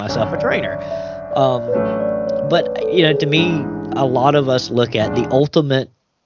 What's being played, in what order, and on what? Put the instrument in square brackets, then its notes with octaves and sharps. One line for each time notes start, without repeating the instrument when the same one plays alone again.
[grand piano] G#1 F#2 D3 [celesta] C#5
[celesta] D5
E5
E5
D5
B4
[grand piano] A1 A2 F#3 A3 D4 [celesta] C#5
[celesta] D5
C#5
B4
A4
G#4
[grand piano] A1 G#2 E3 G#3 [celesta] D4
[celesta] E4
E4
[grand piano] E2 C#3 G#3 D4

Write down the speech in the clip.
myself a trainer. Um, but you know, to me, a lot of us look at the ultimate